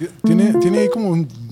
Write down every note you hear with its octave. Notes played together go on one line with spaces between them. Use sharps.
A3
F4
B4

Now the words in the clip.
Tiene, tiene ahí como un-